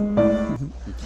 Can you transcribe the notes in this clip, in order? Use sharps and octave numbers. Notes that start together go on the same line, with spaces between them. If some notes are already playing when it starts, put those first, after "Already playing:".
Already playing: G#3
A2 D5